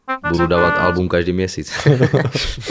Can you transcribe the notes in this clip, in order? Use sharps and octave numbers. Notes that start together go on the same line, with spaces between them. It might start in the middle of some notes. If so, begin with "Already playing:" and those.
C4
D4
C4
D4